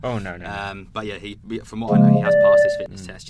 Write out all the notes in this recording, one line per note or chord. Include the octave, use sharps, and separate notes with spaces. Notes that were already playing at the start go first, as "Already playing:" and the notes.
C#3 F3 G#3 A#3
D5